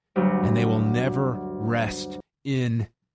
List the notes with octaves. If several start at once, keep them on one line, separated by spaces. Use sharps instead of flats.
D2 G2 F#3